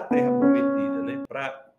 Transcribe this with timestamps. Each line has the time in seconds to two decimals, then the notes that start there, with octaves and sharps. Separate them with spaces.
0.11 B3
0.42 C#4